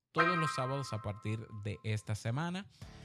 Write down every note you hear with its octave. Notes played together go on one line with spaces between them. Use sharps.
C6 D#6 E6 G6 A#6 D7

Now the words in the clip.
todos los sábados a partir de esta semana.